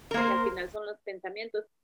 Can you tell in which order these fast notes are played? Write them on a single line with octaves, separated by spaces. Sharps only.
A#4 A#3 C5